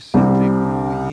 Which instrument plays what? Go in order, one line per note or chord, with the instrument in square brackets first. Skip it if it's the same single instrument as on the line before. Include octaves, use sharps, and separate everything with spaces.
[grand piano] C2 C3 G3 C4 G4